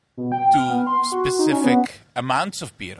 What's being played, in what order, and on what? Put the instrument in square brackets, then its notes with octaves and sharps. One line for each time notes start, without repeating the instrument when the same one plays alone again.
[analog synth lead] B2
G5
F6
B3
C6
F#4
D#4
C#4
B3